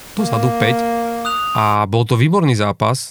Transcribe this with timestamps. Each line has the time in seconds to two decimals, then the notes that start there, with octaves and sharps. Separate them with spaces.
0.19 A#3
1.25 D#6 F#6 F7